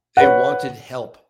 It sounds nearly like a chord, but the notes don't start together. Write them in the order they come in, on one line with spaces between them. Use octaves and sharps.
F#5 B4 C#5